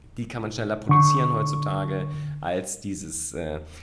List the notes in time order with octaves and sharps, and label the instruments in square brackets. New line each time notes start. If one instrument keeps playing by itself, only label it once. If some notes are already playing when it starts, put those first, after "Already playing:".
[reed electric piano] D3 C#6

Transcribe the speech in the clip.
Die kann man schneller produzieren heutzutage als dieses äh,